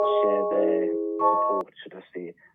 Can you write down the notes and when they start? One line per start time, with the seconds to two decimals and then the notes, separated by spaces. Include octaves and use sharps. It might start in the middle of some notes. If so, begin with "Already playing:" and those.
Already playing: G#4 D#5 G#5 C#6
0.51 E4 G#4 C5
1.19 C5 D#5 A5 C#6